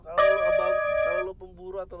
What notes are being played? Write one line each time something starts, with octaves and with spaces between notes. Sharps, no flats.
D5 D#5 G#6 D7